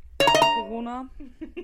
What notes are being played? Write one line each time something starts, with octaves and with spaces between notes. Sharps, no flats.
C#5
A#5
D#5
A#5